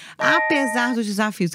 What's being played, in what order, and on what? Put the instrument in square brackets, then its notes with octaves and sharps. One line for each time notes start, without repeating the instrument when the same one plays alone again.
[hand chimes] D#5 A5 A#6 D7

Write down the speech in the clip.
apesar dos desafios?